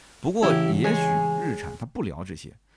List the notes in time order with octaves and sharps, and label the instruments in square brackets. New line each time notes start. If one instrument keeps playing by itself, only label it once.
[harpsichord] A1 C#3 [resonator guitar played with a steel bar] E4 G4
[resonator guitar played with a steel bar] G#3 G#4 C#5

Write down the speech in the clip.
不过也许日产它不聊这些，